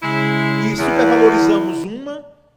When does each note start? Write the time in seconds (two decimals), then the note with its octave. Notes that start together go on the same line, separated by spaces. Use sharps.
0.03 C#3 G#3 E4
0.78 E2 E4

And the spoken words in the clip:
e supervalorizamos uma